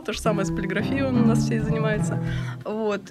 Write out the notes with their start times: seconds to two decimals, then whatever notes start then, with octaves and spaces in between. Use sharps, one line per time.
0.25 E3
0.79 G1 G2 C3
1.15 C#3 A3 D4
1.62 D3 E3
1.98 B2 E3